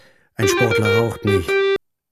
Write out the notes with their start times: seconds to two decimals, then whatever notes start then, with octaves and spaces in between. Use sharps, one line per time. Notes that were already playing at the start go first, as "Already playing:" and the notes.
0.43 G4
0.50 F4
0.57 G4
0.71 A#4
0.85 A#4
1.27 G4
1.48 G4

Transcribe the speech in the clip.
Ein Sportler raucht nicht.